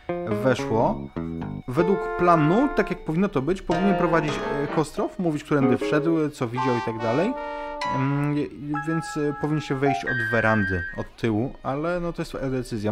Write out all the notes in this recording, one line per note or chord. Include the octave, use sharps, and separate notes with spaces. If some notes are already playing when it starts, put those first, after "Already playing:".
F3
G#3
C#3
C#2
E2
G1
F4 A4
F3 A#3 D#4
A3
G2 C3 A#3 G#4
A3 A#3 A4
G#1 E3 G3
D#5
B3 C#4 G#4 C5 F#5
D#4 G#4 C#5
G4 G#4 A5 C6
D4 F#4
A#4
C#4 B5
G#5 E6 G#6
F5 G5
G6 G#6 A#6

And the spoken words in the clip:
weszło. Według planu, tak jak powinno to być, powinien prowadzić e, Kostrow, mówić, którędy wszedł, co widział i tak dalej. Em, Więc e, powinien się wejść od werandy, od tyłu, ale no to jest twoja decyzja.